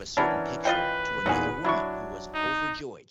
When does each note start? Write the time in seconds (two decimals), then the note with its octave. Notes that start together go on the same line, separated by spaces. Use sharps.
0.17 E3 B3 C#4 D4 A#4
0.65 F4 B4 D#5 G5
1.26 E2 A#2 D#4 F#4 G#4
1.65 F#3 D4 E4 C#6
2.34 D#4